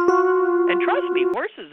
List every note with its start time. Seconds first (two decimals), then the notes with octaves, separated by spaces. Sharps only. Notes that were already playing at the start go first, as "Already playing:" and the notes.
Already playing: F4
0.08 F#4